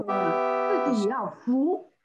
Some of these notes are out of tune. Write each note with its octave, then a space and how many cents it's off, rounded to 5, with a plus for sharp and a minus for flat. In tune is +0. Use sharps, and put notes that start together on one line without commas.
B3 +15 G4 +0 E5 +0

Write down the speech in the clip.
自己也要服，